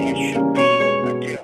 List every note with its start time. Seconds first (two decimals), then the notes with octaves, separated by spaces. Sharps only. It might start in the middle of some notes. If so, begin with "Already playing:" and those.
Already playing: C#3 E3 G3 A#3 C#4
0.11 C#3
0.34 E3 G3 A#3 C#4
0.57 B2 C#5
0.80 G#3 B3
1.03 B2